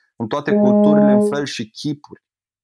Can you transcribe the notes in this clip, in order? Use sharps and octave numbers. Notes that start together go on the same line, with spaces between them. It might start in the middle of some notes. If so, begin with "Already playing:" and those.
G#3